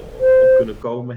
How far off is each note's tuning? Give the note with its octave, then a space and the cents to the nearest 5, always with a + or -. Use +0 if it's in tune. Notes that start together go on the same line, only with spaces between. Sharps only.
C5 -10